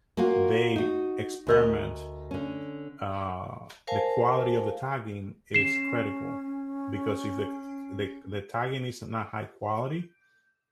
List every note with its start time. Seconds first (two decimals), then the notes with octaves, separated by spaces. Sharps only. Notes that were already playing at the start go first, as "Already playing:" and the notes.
0.17 A#3 C#4 F4 F#4 A#4
0.76 D#4 F#4
1.47 D2 A#4 D#5
2.31 D3 C#4
3.87 A#4 C5 F5 G#5 A5
5.54 C#4 C7 E7